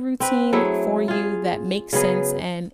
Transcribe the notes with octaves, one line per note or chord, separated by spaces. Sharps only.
C4 B4
F#3 A3 E4 G#4
F4 G#4
C#3 F#3 B3 G#4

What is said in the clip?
routine for you that makes sense and